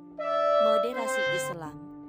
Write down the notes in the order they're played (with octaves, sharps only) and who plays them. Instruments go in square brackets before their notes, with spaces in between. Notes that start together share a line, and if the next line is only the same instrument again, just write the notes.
[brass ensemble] D5 E5
C4 C5